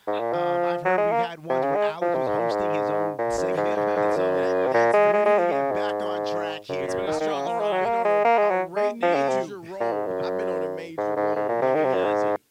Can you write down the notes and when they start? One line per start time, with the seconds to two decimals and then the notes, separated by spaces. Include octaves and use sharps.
0.07 G#2
0.20 A#2
0.32 F3
0.85 F#3
0.97 G#3
1.11 A#3
1.50 C3
1.63 C#3
1.75 G#3
2.01 F3
2.15 C3
2.27 G#2
2.39 A#2
2.52 G#2
3.18 A#2
3.38 F#2
3.57 G#2
3.77 G#2
3.96 G#2
4.16 F#2
4.66 C3
4.74 A#2
4.93 G#3
5.13 G#3
5.26 G#3
5.39 F3
5.52 C#3
5.71 G#2
6.69 F#2
6.88 F#2
7.07 D#3
7.20 D#3
7.33 C#3
7.47 A#3
7.59 G#3
7.72 F#3
7.85 A#3
8.04 G#3
8.25 A#3
8.37 G#3
8.50 F#3
8.76 G#3
9.02 F3
9.15 C#3
9.28 C3
9.80 A#2
9.92 G#2
10.06 F#2
10.97 G#2
11.16 G#2
11.36 G#2
11.49 A#2
11.62 C3
11.75 D#3
11.84 C3
11.94 F#2
12.04 G#2